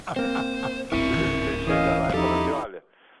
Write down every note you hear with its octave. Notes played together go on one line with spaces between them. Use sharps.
A#3 C4 C5
D1 G#1 C4 E4 A#4 E5 C#6
E3 C#4 D#5 F5
E2 F3 C#4 D#4 E4 G4 A4